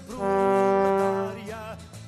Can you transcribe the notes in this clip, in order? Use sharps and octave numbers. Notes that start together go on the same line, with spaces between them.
G3